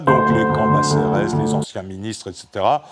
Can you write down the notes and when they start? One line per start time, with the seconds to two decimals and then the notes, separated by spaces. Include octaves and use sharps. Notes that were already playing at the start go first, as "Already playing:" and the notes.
0.07 D2 C5
0.29 D2
0.50 D2
0.70 D3
0.91 D2
1.12 F3
1.33 D2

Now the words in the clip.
Donc les Cambacérès, les anciens ministres, etc.,